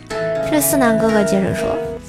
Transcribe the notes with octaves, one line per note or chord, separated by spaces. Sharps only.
E3 A4
C#3
E3
E3
E3 A#4
E3
A#3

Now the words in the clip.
这思南哥哥接着说